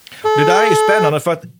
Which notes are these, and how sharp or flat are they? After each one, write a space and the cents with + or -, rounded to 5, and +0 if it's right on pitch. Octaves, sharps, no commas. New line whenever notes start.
A4 -30